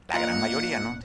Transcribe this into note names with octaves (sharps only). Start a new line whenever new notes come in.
A#3 D4 F4 D#5 F5 F#5 A#5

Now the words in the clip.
La gran mayoría, ¿no?